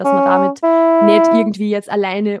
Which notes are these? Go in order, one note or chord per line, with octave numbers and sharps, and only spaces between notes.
C#4
E4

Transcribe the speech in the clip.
dass man damit nicht irgendwie jetzt alleine